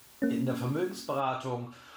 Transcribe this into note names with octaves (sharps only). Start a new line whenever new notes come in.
A#3 C#4